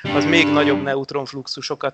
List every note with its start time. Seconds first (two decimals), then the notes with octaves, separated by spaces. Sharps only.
0.05 G3 D4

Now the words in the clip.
az még nagyobb neutronfluxusokat